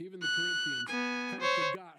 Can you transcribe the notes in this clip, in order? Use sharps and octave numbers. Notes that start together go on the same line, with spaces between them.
F#6
B3 G#5
C5 C#5